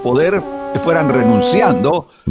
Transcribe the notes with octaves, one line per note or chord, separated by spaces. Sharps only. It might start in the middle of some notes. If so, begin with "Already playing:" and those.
Already playing: G4
C#4
B3